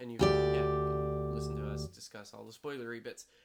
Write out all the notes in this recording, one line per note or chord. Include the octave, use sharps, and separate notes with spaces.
D2 G4 D5